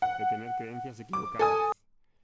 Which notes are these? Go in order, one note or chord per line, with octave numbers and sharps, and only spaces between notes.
F#5
D6
A4 G#5 D#6